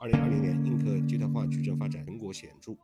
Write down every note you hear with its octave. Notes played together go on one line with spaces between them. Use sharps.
D3 A#3 C#4